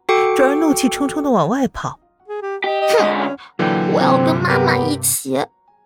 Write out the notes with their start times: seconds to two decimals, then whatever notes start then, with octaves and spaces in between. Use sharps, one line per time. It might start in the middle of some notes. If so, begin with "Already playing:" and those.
0.09 F#4 A4 G5 D6 C#7
2.28 G#4
2.42 G4
2.64 G4 D#5
2.81 D#5
2.99 D3 G#3
3.17 C#4
3.59 A#2 D3 E3 F#3 G5
4.00 G2 C3 C4
4.50 B3 G4 A#4 B4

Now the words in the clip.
转而怒气冲冲的往外跑。哼，我要跟妈妈一起。